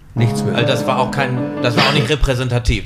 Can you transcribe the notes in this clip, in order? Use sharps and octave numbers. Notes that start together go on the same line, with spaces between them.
G#2 C#3
G#2
G#2 D3
G#2
B3
B3
D3 D4
D4
G#2